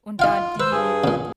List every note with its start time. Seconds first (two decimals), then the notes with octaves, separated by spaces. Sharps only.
0.19 D#4 F4 F5 G5
0.60 B4 C5 E6
0.72 G2 G#4
1.04 A#2 C#3